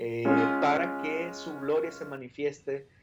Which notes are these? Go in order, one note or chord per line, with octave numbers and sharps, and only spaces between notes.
G#3 C#4 F4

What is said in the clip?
para que su gloria se manifieste